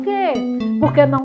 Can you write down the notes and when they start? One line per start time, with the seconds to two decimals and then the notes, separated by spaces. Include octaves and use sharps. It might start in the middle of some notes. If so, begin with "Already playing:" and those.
Already playing: C4
0.35 B3
0.60 A3
0.83 B2
0.86 C3